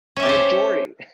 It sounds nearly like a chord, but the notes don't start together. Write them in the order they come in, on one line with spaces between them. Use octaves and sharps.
C#4 E5 G4 A4 C5